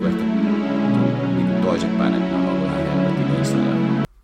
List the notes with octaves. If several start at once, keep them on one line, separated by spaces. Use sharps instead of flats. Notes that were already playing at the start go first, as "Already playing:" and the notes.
Already playing: F#3 A3 E4
D3 G#3 C#4 E4
B2 F#3 C#4
F#3 A3 E4
F#3 C#4 E4
D3 F#3 C#4 E4
C#3 G#3 B3 E4
C#3 F#3 A3 E4